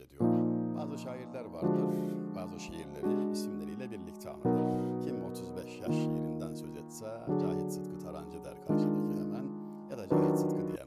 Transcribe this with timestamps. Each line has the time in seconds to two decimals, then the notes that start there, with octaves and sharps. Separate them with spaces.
0.20 A#2 F3 A#3 D#4
1.62 D3 F3 G#3 D4 F#4
3.03 G#3 D4 F#4
4.44 B2 F#3 B3 D#4 A#4
5.86 D#3 A#3 F4
7.27 D3 F#3 D4 G#4
8.69 D#3 G#3 D4 F4
10.10 D#3 F#3 D4 F4 B4